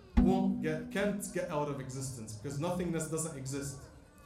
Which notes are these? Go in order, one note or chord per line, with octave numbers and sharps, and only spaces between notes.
G3 B3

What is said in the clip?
won't get, can't get out of existence because nothingness doesn't exist.